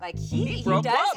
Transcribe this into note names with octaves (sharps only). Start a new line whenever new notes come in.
G#1
G#2 D#3 A#3
G#1
D#3 A#3